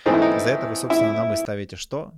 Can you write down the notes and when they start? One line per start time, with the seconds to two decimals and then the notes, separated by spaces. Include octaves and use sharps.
0.06 G#2 E3 A3 C4 D#4
0.14 E4
0.22 D#4
0.90 E4